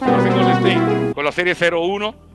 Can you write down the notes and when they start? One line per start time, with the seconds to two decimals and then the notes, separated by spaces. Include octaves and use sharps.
0.01 C4
0.05 B2 G3 A#3 B3
0.17 B3
0.29 C4
0.40 F#4
0.52 F#4
0.64 F4
0.75 E4
0.87 G#4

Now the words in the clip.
Si lo hacen Golden State con la serie 0-1